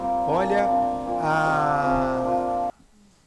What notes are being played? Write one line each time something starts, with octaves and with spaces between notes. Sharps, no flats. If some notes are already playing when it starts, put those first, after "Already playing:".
Already playing: G3 A#3 C4 F4 A#4 D5
A#2 F3 D4 A#4
C3 G3 D4 F4
A#2 A#3 F4 C5
C3 A#3 G4 D5
C3 F3 C4
A#3 D4 F4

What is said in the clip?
Olha a